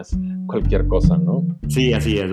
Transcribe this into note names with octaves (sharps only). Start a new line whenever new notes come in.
F#3
F#1 D4
D#3 F3
D2 F4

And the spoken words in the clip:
es cualquier cosa, ¿no? Sí, así es,